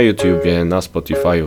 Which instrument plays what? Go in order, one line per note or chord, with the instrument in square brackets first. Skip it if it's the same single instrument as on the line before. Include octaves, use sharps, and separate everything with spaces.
[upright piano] G#4 C#5
G#4 C#5